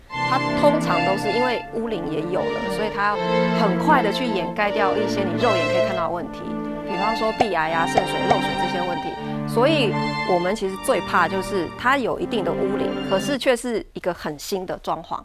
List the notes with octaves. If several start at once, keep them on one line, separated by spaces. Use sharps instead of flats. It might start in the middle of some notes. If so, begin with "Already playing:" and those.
C3 E3 A#3 D4 A5 C6
F5 A5
F5 A5
D3 A3 D4
A#4 D5
F3 A#3 E4 A4 C5
A4 C5
A#2 A3 D4 A#4 D5
C5 E5
E3 A3 D4
F5 A5
D3 G3 C4 G5 A#5
D3 A3 D4
A5 C6
A#2 G3 D4 A#5 D6
D3 G3 C4
F6 A6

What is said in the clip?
它通常都是因为屋龄也有了，所以它要很快的去掩盖掉一些你肉眼可以看到的问题，比方说壁癌啊、渗水、漏水这些问题。所以我们其实最怕就是它有一定的屋龄，可是却是一个很新的装潢。